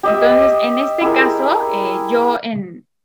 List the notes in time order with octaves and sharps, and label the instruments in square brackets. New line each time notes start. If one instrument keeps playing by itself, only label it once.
[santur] G4 D#5 E5
E4 G4 G#4 A#4